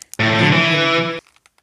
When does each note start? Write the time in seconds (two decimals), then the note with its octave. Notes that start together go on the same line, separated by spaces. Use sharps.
0.20 A2
0.31 A2
0.42 D3
0.52 E3